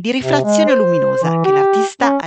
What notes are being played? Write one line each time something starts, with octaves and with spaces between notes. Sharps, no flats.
C3
G#3
C5
E3
G4
C#4